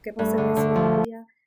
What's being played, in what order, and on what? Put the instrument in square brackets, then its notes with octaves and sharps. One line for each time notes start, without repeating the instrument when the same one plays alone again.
[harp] G2 [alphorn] A3
[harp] D3
D3
F3